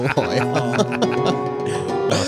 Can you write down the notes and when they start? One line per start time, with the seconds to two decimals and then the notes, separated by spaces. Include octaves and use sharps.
0.12 A4
0.16 E2 F#4 G#4
0.32 B2
0.45 E2
0.60 B2
0.75 E2
0.88 E2
1.02 F#2 F#4 G#4
1.17 C#3
1.32 C#3
1.46 C#3
1.60 F#2
1.75 F#2
1.88 E3 F4 G4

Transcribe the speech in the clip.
luoja. Mä,